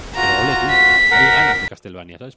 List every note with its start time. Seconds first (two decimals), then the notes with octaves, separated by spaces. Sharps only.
0.16 F4 F#4 A#5
0.70 B6
1.11 A#4 F#5